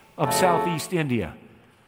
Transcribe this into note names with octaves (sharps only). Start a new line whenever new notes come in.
F2 C#3 A3 F#4 A4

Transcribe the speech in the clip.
of southeast India,